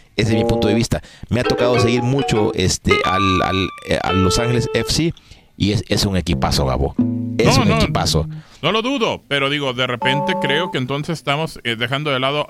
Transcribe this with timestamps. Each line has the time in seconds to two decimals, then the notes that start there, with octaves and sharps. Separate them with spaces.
0.19 A#2
1.44 D#4 G#4 A4 B4 G5
1.58 D4 G4 B4 C#5
1.74 F#4 G4 B4 F5
1.97 G#5
2.19 A#4 F#5
2.35 E4 G#4 G5
2.91 G#4
3.04 D6
4.09 A4
6.32 C2
6.99 A2 B3
7.43 A1 F2 D3
7.66 D#3
10.02 G3 C#5 A5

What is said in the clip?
Ese es mi punto de vista. Me ha tocado seguir mucho este, al, al- eh, a Los Ángeles FC y es, es un equipazo, Gabo. Es No, un no. equipazo. No lo dudo, pero digo, de repente creo que entonces estamos eh, dejando de lado